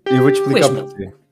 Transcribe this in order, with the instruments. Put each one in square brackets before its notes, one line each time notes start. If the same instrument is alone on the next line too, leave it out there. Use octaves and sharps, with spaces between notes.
[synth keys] G4